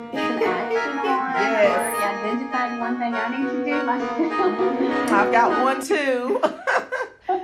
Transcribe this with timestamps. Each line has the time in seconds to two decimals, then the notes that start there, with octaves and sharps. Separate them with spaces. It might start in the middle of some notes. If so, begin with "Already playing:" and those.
Already playing: A#3
0.16 D#4 G#4 D#5
0.45 A#3 F#4
0.75 A#4 E5 G#5
1.05 F#4
1.34 A#4 E5 G#5
1.63 A#3 G#4
1.93 D#5 G#5
2.22 G#4
2.52 D#5 G#5
2.81 F#4
3.12 A#4 C#5 F#5
3.41 B3 F#4
3.70 A#4 C#5 F#5
4.00 A#3 B3
4.29 D#4 G#4 D#5
4.59 A#3 B3
4.73 B3
4.89 C#4 D#4 G#4 D#5
5.03 B3
5.18 B3 F#4
5.47 D#4 G#4 D#5 F#5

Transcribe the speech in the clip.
some action on. yes. I've already identified one thing I need to do myself. Mm-hmm. I've got one too.